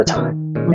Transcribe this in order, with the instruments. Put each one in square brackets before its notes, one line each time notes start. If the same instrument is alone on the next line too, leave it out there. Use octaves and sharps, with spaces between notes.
[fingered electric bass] E3
[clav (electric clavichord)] B2 A#3 C#4 E4 [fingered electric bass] D#3
[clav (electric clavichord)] A#2 G#3 C#4